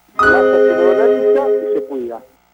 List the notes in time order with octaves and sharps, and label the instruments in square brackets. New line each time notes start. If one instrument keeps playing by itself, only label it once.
[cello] C4 D#5 [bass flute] G#4 [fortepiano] D#6 F#6